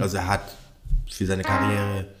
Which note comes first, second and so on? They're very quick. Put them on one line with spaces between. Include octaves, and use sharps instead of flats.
D#4 C4 C#4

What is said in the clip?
Also er hat für seine Karriere,